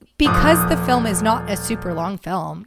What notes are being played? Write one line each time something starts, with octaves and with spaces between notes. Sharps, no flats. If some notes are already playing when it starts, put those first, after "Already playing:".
D#1 F3 D6 D#6 F#6